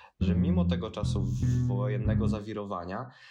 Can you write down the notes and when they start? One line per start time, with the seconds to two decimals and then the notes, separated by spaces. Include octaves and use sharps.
0.21 F2 F#3
1.03 E1
1.42 B2
2.05 F#1 C2 G#2